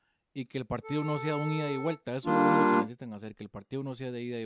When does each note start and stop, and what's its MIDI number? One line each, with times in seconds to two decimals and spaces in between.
0.84 1.93 69
2.25 2.79 55
2.25 2.79 58
2.25 2.79 62
2.25 2.79 65